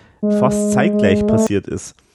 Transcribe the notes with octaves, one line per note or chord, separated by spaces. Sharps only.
G#3
G#3
A3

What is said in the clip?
fast zeitgleich passiert ist.